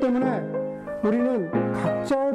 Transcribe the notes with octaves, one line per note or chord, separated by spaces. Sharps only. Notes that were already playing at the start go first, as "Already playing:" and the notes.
Already playing: C5
D#3 G#3 C4
C5
D5
D5
D5
A#2 G#3 C4
D#5